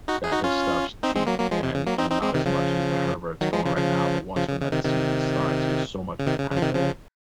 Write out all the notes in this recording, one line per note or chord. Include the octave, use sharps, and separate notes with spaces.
D#4 F#4
G#4
D#4 F#4
C#4 F4
C4 D#4
G#3 C4
F#3 A#3
F#3 A#3
F3 G#3
C3
C#3
F#3 A#3
C4 D#4
C4 D#4
G#3 C4
C3 D#3
C#3 F3
D#3 F#3
F3 G#3
C#3 F3
C#3 F3
C#3 F3
C#3
C#3
C3 D#3
C3 D#3
C#3
C3 D#3
C#3
C#3
F3
C3 D#3
C#3 F3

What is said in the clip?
That his stuff's cheap and and not as much as the Herbert's going right now. But once when that season starts, he has so much potential,